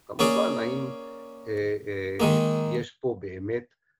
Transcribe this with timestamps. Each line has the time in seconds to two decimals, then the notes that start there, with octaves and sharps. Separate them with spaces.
0.19 A#3 C#4 G#4 D5
2.20 D#3 G#3 A#3